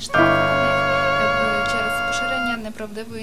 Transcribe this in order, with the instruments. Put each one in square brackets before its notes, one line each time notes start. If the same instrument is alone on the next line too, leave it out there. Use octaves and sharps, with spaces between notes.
[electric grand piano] G1 D6 G6 [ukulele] E4 D#5 [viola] C#5 [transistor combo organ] F5